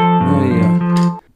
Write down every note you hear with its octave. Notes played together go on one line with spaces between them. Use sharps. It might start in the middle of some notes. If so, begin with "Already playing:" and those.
Already playing: F3 A4
G2
F3
F3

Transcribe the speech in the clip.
Noin ja...